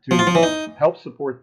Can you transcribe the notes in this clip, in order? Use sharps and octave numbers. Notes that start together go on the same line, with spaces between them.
F3
F4
F3
E3
D#4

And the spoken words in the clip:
to uh, help support